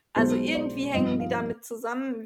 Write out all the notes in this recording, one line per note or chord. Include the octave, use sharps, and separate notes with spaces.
B1 B2 G#3 B3 C5
D5
G2 F3 B3 D#5
F5